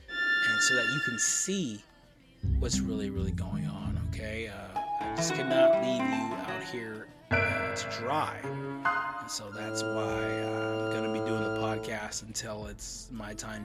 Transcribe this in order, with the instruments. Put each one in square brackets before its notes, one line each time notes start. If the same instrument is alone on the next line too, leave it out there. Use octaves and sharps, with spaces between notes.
[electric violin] F6 A6
[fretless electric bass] F#1 C2 G2
G3 C4
G#1 F2
D#3 G#3
E1 A1 C#4
[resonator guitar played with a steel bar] G#5
A2
E3
F#4
E4
G3
C4
A5
F#2
F#3
[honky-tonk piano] G#1 A#4 E5 F#6 D7
C#3
F5 A#5 C6 D#6 F#6
[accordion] A2 F6